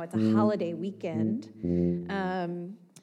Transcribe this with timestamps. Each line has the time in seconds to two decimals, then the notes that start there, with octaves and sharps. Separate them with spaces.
0.14 A2
1.13 A2
1.63 F2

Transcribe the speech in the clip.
it's a holiday weekend. Um,